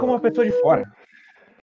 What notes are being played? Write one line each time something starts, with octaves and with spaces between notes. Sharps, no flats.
D#4
B4
B4
C4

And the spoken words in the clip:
como uma pessoa de fora,